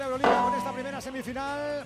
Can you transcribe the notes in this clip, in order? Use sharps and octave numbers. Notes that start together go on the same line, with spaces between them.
G3 B3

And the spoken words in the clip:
la Euroliga, con esta primera semifinal.